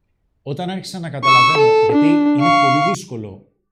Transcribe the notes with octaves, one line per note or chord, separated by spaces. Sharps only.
C#6 E6
A4
D4
F5 C#6